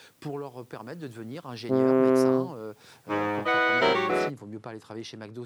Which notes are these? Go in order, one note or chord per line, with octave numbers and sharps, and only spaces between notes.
C3
G#2
E4 B4 D#5 F#5
C3 F#3 B3 E4 A#4
F#3 G4 C#5
D2 E3 F#3 G#3